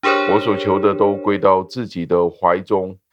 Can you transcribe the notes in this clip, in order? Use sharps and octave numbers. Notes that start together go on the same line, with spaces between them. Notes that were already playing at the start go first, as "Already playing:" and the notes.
D4 G4 G#4 A#4 C5 C#5